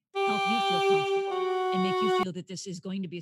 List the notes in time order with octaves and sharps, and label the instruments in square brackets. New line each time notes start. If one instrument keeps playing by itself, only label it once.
[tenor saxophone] G4
F#4